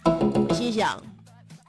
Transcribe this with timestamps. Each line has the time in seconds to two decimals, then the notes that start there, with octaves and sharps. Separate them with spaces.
0.06 E3 E4
0.21 C#2
0.35 C#2
0.50 E3